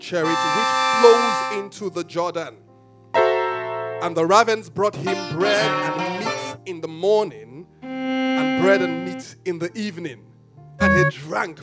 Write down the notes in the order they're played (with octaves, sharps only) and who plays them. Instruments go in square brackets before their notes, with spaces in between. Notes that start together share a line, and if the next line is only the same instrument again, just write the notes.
[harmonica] C4 A5 D6
[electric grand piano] F#4 A4 C5 E5 A#5
[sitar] D4 F4
F#2 C4 F4
D3 F#3 C4
F3
C3 A4 D5
[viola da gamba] C4
[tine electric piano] E2 G3 [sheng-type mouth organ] C#5
[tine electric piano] D3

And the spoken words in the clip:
Cherith, which flows into the Jordan. And the ravens brought him bread and meat in the morning, and bread and meat in the evening. And he drank